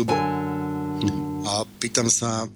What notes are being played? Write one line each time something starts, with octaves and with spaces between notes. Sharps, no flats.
F#2 D3 G#5